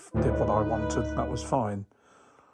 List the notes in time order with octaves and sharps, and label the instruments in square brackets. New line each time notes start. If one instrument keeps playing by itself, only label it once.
[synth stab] D2 A2 [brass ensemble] D#4 B4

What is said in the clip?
did what I wanted, that was fine.